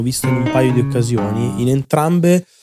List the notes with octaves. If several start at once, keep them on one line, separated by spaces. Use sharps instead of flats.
C3
D#4
C#3
G2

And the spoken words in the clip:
visto in un paio di occasioni. In entrambe,